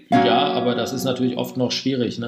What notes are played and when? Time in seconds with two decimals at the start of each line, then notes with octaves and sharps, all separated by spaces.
0.12 F#3 A#3 C#4 F5